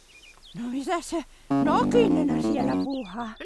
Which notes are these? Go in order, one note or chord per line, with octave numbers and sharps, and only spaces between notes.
C#3
F#1
G1
A1
F2
D#2
A2
C#2
F#2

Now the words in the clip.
No mitä se nokinena siellä puuhaa?